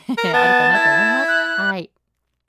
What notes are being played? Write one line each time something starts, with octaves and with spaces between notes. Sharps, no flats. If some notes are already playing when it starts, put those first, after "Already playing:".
A#4
B3 A5
E4
F#6